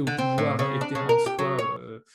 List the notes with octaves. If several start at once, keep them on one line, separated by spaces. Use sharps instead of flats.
D3
C4
A2
C#3
D4
C#3
A#4
G4
F#3
C#5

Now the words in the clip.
au pouvoir était en soi, euh,